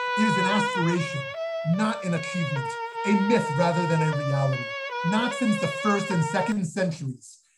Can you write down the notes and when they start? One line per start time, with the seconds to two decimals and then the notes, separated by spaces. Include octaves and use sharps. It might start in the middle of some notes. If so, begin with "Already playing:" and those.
Already playing: B4
0.98 C#5
1.37 E5
1.76 D5
2.16 C#5
2.56 A#4
2.94 A#4
3.73 A#4
4.13 D5
4.53 C#5
4.92 B4
5.32 C#5
6.11 A#4